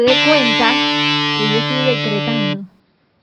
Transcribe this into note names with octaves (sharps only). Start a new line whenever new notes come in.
D3 D4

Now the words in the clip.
dé cuenta que yo estoy decretando